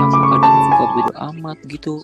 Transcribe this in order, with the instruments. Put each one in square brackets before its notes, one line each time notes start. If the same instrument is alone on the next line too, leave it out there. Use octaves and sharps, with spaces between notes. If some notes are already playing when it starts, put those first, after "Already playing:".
Already playing: [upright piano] C#3 A3 [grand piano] B5 D6
[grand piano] D6
C#6
D6
A5
G#5